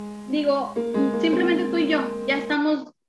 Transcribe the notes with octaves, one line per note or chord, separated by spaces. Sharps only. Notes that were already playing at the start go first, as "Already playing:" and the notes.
Already playing: G#3
A#3
G#3
A#3
C4